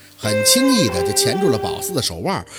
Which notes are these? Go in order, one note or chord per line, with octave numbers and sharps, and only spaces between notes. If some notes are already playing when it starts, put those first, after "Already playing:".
C5
G4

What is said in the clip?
很轻易的就钳住了宝四的手腕，